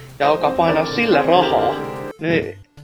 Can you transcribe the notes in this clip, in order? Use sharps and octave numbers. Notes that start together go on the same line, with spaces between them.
G#3 C5 D#5
C4
D3 A#4 D5
D3
C4 G#4 C5
D3
G4 A#4
D3
G#3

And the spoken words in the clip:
ja alkaa painaa sillä rahaa, niin mm.